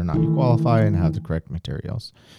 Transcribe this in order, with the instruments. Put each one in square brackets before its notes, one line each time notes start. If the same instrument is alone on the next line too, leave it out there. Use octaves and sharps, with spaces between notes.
[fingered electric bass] D#3 E3 A3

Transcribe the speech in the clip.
or not you qualify and have the correct materials.